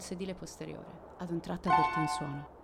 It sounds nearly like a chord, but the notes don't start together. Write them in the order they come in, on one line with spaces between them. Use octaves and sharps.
C6 F#5 A5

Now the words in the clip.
sedile posteriore. Ad un tratto avvertì un suono.